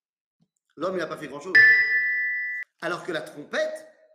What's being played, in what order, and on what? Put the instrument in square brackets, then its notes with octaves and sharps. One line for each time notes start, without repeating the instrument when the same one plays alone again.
[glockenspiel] A6 B6